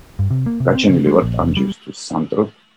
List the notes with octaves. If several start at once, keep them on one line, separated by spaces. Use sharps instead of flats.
G2
C3
A#3
C3
C4
C#3
G#3
A#1
F1
G3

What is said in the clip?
გაჩენილი ვარ ტანჯისთვის სამტროდ